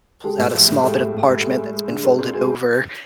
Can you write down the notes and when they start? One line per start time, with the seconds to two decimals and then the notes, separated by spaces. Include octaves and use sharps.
0.24 G#3 G4 A4
0.38 A2
0.54 F3
0.68 A2
0.83 G#3 G4 A4
1.00 A2
1.14 A2
1.30 A2
1.44 G#3
1.58 G#3
1.74 G#3
1.89 D3
2.04 G#3 G#4 A#4
2.19 C4
2.34 G#3 F#4 G#4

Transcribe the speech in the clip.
pulls out a small bit of parchment that's been folded over